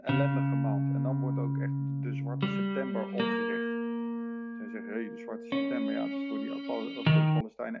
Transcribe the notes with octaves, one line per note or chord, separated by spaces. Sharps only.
C#3
G3
A#3
C#4
D#3